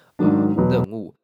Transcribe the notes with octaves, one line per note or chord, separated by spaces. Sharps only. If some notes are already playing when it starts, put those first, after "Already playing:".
G#2 D#3 F#3 D4
E2 B2 F#3